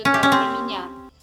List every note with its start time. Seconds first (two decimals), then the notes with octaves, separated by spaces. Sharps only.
0.05 C#4
0.14 G4
0.23 C#4
0.32 C4